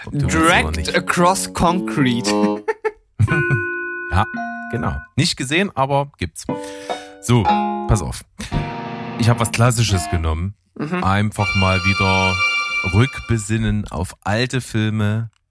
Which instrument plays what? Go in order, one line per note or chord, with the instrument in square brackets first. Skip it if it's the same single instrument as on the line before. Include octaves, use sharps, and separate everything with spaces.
[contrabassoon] F#2
F#1
F#2
F#2
A2
G2
G#2
[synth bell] D4 F4 [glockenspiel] C6 F#6 D#7
[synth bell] A#3 F5
[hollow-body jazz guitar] D4 B4
[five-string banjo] F#5
[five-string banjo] G#3 F4 [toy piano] G#5
[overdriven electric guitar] B2 A#3 [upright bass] E3 A3
[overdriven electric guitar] D#4 F5
[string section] D6 F6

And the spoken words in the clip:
Ob du willst oder Dragged nicht. across concrete. Ja, genau. Nicht gesehen, aber gibt's. So, pass auf. Ich habe was Klassisches genommen. Mhm. Einfach mal wieder rückbesinnen auf alte Filme.